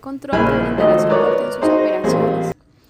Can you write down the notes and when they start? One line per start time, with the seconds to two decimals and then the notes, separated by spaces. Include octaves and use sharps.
0.32 A#1 C#3 E4 G#5 B5 F6
0.77 G#1 F3 F#3 A3 D#5
1.09 A#4 B4 C#5 D5
1.62 D#4 F#4 G#4 C5
2.04 A1 A#2 A#3 C4 G#4